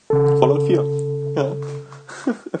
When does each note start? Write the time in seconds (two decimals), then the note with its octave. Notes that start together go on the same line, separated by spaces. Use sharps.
0.10 C#3 A4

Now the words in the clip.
Fallout 4. Ja.